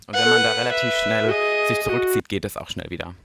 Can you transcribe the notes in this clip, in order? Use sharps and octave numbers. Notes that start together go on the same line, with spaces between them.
B4 F#5
A4
B4
E5
F#4
G#4 D#5
G#4
F#4